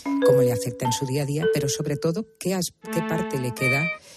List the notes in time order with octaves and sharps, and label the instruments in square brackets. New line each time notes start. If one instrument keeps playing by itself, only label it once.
[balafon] C#4
B4
A5
A4
[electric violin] A3 A4
D#5 D7